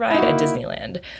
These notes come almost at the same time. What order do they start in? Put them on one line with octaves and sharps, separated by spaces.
E4 D#4 F#4 A#3